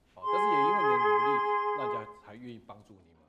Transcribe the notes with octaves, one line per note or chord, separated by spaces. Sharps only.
G#4 C6